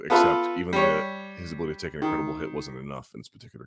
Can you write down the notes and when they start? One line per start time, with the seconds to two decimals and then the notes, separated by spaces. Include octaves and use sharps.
0.10 B3 F4 A4 B4 E5
0.73 G3 C#5
2.02 D#3